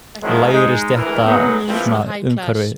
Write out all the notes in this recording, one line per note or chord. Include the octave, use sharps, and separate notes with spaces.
D#3 F3 F#3 G#3 C4 E4
G#3 D#4
D2 E3 A#4
F#3 G#3 B3 D#4 A4 B4
A#1 G#2 F3 C4 E4 B4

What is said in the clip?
lægri stjætta umhverfi.